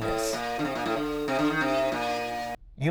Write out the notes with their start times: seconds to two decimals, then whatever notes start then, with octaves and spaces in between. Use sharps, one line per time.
0.02 A2
0.33 A#2
0.59 D3
0.65 C3
0.75 A#2
0.86 A2
0.96 D3
1.28 C3
1.39 D3
1.50 D#3
1.61 C3
1.92 A#2